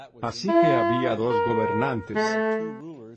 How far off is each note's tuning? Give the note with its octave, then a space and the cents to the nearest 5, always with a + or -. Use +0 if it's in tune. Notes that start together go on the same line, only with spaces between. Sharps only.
F4 -45
A#4 +10
A3 -5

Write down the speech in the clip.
Así que había dos gobernantes,